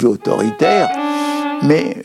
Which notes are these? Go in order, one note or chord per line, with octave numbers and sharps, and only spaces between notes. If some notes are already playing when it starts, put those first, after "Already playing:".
G#4
E5 F#5
C#4 D4